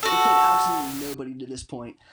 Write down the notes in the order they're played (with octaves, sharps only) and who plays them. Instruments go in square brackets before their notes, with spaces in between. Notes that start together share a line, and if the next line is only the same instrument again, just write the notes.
[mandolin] F#4 A4